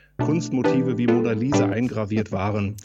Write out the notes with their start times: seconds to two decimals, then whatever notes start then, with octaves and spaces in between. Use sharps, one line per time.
0.19 B2 A3 D4
0.64 E3 B3 D4 G4 B4
1.08 G3 B3 F4 A4
1.52 A2 G3 D4 G4 B4